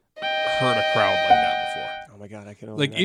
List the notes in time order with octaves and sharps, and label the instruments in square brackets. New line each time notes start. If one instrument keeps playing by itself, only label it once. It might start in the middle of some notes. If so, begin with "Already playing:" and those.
[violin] D#5 [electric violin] G5
[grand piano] F#5